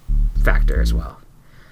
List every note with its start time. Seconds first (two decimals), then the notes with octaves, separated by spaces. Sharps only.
0.09 D1
0.35 D1
0.76 A1